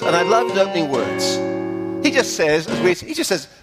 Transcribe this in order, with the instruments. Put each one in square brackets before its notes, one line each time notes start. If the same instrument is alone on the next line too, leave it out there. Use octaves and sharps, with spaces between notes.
[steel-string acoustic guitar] F#4 A#4 C5 A#5
G3
F#2 A2 C#4
A2 D3 G#3 A#3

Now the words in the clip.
And I love his opening words. He just says, as we, he just says,